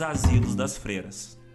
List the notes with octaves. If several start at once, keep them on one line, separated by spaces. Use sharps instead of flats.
F2
E2
A2
G2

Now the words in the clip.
asilos das freiras.